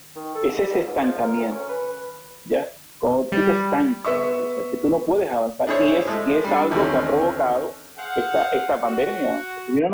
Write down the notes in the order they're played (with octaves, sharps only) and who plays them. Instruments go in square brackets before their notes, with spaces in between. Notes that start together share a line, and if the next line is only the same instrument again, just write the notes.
[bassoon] D#3
A4
G#2
G3
C#2
G#2
F3
A#4
D2
C#4
B4
[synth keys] G3
[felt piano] B3 E5 C#6
[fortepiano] D4 E4 G#4 C5 C#5
A2 G#3 A3
G3 D4
D#2 D3 E3 C4 C#4
[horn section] G#4 C5 F5 F#5
F#4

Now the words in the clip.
Es ese estancamiento, ¿ya? Cuando tú te estancas, o sea, que tú no puedes avanzar, y es, y es algo que ha provocado esta, esta pandemia. O sea, tuvieron